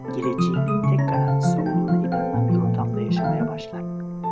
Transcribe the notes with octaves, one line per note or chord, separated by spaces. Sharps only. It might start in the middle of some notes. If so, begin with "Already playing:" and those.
C4
C4 C#6
F3 D#6
C#3 F6
G#3 D#6
C#3 C#6
C#4 A#5
C#3 G5
C#3 F5
F3 F5
D#4
G5
F3
F3 F5
C4
F5
C4
A#2
F3
A#2
A#2
G#3
F3
G5
D#3 F5
A#3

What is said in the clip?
geleceğinin tek garantisi olduğuna inanılan bir ortamda yaşamaya başlar.